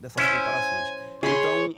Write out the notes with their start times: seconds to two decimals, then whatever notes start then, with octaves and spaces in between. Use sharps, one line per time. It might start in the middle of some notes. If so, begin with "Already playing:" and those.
0.17 C#4 E4 C5 G#5
1.23 G#4 C#5 B5 C6